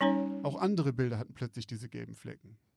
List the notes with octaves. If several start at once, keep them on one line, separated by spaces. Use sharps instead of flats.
G3 C#4 D#4 C#5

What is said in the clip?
Auch andere Bilder hatten plötzlich diese gelben Flecken.